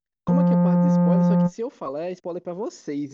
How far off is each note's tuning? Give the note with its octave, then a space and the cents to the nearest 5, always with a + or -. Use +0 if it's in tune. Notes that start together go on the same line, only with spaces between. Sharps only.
F3 +10